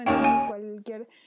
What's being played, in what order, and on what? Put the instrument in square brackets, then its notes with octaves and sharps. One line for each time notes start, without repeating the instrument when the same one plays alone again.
[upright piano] D#2 D#3 A#3 C#4 [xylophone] G5
[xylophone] G#5